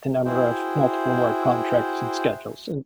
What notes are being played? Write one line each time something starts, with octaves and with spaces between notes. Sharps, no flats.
E4 F#4 G#4 C5 G5